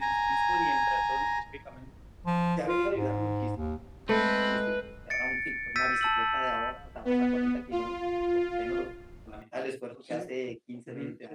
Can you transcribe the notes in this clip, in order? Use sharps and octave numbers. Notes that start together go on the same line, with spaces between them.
G#5 A#5
F3
F4
G#2
D#2
G#3 A3 C4 B4
A6 C#7 D7
E6 G6 A6 B6 D#7
A5 E6 F#7
B3
F4